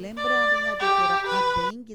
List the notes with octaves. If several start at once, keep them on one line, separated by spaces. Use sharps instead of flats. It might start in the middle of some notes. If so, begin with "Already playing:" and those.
D5
G4
B4